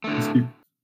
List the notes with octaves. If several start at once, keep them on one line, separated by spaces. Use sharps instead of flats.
A2 D3 A3